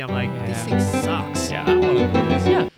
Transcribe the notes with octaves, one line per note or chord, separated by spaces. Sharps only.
G2 G3
E3
G2
E3
G2 G3 B3
D3
C4
G2 B3 D4
D3
E2 C4 E4
D3
E2 F#4 A4
D3 D4 F#4
F#2 B3 D4
E3 A3 C4
F#2 C4 E4
E3 D4 F#4